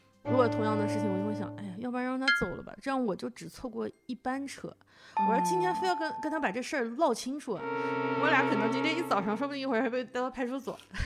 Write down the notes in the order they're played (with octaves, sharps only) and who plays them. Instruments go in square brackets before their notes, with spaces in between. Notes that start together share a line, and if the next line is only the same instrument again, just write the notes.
[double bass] A2 D4
[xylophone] F6 G#6 C7 G7
[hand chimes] A5
[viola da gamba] C3 C#4 [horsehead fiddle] A4 A#4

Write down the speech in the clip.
如果同样的事情，我就会想，哎呀，要不然让他走了吧，这样我就只错过一班车。我说今天非要跟跟他把这事儿唠清楚，我俩可能今天一早上，说不定一会儿还被带到派出所，